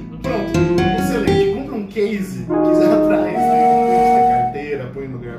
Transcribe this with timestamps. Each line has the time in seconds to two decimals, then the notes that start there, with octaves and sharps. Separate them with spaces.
0.24 E4
0.54 F3
0.78 F#3
0.98 C#4
1.27 G4
2.50 D#4 F4 F#4 G#4
3.34 A#3 E5 F#5